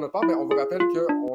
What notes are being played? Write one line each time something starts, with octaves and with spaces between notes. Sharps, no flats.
E4
G#4
F4
D4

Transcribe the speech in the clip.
notre part, ben, on vous rappelle qu'on